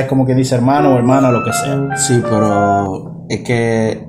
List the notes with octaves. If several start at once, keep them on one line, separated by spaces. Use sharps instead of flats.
F#4
D#5
E6
F5
C#3
G5
D5
F5